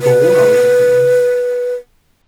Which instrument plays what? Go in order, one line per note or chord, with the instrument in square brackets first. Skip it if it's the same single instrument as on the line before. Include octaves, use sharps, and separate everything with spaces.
[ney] B4